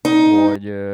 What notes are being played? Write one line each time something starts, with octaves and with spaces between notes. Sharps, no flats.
D#4